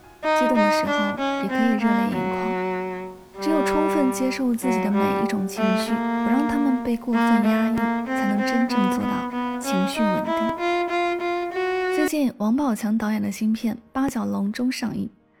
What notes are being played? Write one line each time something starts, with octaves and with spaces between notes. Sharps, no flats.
D#4
D#4
D4
C#4
C4
A#3
F#3
G3
F#3
G3
A3
A#3
A#3
A3
A#3
C4
C4
B3
B3
B3
C#4
D#4
E4
F4
F4
F4
F#4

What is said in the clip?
激动的时候也可以热泪盈眶。只有充分接受自己的每一种情绪，不让他们被过分压抑，才能真正做到情绪稳定。最近王宝强导演的新片《八角笼中》上映。